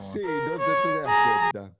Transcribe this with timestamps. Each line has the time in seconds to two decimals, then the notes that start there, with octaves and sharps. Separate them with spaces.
0.24 A#4
0.59 C#5
1.07 G#4 A#5